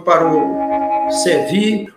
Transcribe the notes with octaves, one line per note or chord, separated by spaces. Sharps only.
C#4 E4 D#5 G#5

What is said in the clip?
para o Sevi,